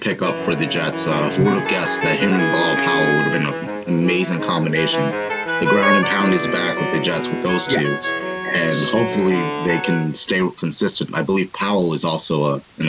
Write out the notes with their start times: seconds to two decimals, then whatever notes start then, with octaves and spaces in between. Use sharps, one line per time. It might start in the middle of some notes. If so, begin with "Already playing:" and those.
0.18 E3
0.36 F#2
0.54 C#3
0.72 F#2
0.91 E3
1.09 F#2
1.27 C#3
1.44 F#2 F#4
1.54 G#4
1.64 E3 A4
1.82 F#2 G#4
2.00 C#3 A4
2.18 F#2 B4
2.29 F#4
2.36 E3 G#4
2.55 F#2
2.73 C#3
2.92 F#2
3.09 G#2
3.28 E3
3.46 E3
3.64 G#2
3.83 G#2
4.01 E3
4.19 E3
4.37 G#2
4.55 G#2
4.73 E3
4.91 E3
5.10 G#2
5.28 G#2 A4
5.46 E3 B4
5.64 E3 B4
5.82 G#2 C#5
6.01 F#3 D5
6.19 E2
6.37 B2
6.55 E2
6.74 F#3
6.91 E2
7.10 B2
7.28 E2
7.46 F#3 C#5
7.64 E2 B4
7.83 B2 C#5
8.01 E2 C#5
8.19 F#3 C#5
8.38 E2
8.56 B2
8.74 E2
8.93 F#3
9.10 D2
9.29 D3
9.47 D2
9.65 F#3 A4
9.83 B4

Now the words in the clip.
pickup for the Jets. Uh, who would have guessed that him and Bilal Powell would have been an amazing combination? The ground and pound is back with the Jets with those two. Yes. And hopefully they can stay consistent. I believe Powell is also a, in